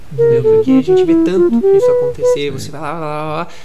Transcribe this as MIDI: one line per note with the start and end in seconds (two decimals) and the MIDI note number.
0.18 0.38 70
0.43 0.60 69
0.66 0.79 60
0.87 1.05 66
1.07 1.26 64
1.36 1.50 65
1.50 1.60 58
1.62 1.79 67
1.81 2.09 71
2.22 2.33 71